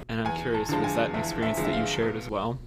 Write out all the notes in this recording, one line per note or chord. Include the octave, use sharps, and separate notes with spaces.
E2 G#5
A5
D3 F3 G#3 A5
G#5
E2 E5
E5
D3 F3 G#3
E5
F5
B2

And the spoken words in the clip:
And I'm curious, was that an experience that you shared as well?